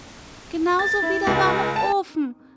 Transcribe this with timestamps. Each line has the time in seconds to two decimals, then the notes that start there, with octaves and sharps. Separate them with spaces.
0.79 A6
1.02 E4
1.27 C#2
1.76 A5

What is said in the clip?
Genauso wie der warme Ofen,